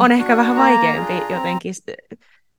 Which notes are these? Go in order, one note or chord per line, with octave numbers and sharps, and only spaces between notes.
D4 F#4
A#3 A#5
D4 F4 G#4
C4